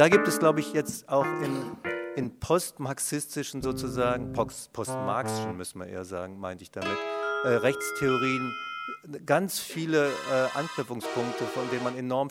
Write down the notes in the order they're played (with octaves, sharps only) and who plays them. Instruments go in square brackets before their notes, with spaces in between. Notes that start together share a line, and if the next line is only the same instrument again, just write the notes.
[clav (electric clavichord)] G#3 A3 D4 D#4 A4
D#3 F4
F4 A#4 B4 D5
[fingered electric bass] G#1 C3
[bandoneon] C3
A2
[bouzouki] E4 G#4
[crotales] F6
C7
E6 D#7
[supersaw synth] B5 C6 D#6 E6 G6 A6
E4 F#4 G4 A#4 D#5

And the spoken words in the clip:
da gibt es, glaube ich, jetzt auch in, in postmarxistischen sozusagen, post, postmarxischen müssen wir eher sagen, meinte ich damit, äh, Rechtstheorien ganz viele äh, Anknüpfungspunkte, von denen man enorm